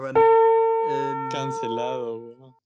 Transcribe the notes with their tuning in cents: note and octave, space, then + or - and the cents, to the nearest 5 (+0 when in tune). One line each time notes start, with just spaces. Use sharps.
A4 +45